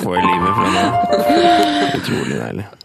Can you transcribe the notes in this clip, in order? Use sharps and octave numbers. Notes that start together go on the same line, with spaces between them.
A5
C6
D6
C6
F5
F5
D5
F5
F5